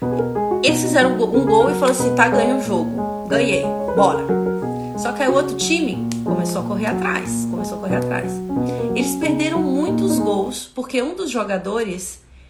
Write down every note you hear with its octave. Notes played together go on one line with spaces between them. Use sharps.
B2 B4
G#4
A#4
G#3 G#4
F#4
B2 D#4
F#3
C#3 A#4
G#4
A#4
F#3
B2 B4
G#3 C#5
A#2
G#3
C#3 C#5
C#5
G#3
C#5
B4
C#3 A#4
A#4
F#3 A#4
A#4
B2 G#4
G#3
C#3 F#4
F#3
A#2
F3 G#3
A#2
F#3
A#2
G#3
B2 B3
F#3
C#4
B2 B3
B3
A#3
F#3
C#4
C#3 D#4
F#3
A#2 D#4
D#4
G#3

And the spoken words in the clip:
Eles fizeram um gol e falaram assim: tá, ganha o jogo. Ganhei, bora. Só que aí o outro time começou a correr atrás. Começou a correr atrás. Eles perderam muitos gols porque um dos jogadores